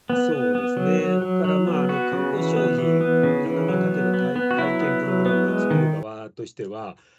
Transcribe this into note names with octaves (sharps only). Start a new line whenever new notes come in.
B3
B3
B3
F#3
F#3
F#3
F#3
B3
B3 F#4
C#3
E3
B3
E3
B3
C#3
E3
F#3
B3
B3
B3
F#4
F#3 E4
B3
F#3
B3
G#3
D#3